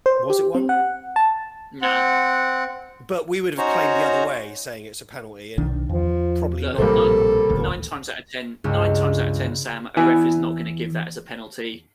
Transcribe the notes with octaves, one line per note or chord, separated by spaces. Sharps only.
C5
G4
C4
F#5
A5
C4 F#5
C#4 D#4 F#4 C5 C#5 A#5
B1 D#3 D4
E2 F3
A#1 A2 C3 G3 A#3 C4 A4
D#1 A1 D2
C#2 G2 C#3 G#3
E2 E4 G#5